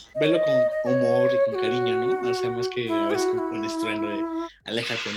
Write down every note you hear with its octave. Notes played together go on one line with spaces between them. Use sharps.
D#5
C#5
D#5
D#5
D#5
C#5
G#4
F#4
E4
G#4
F#4
F#4
E4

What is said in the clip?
verlo con humor y con cariño, ¿no? O sea, más que a veces con, con estruendo de aléjate,